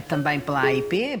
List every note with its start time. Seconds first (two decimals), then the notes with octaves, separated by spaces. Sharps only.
0.13 C#5
0.63 G#4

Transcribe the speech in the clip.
também pela AIP,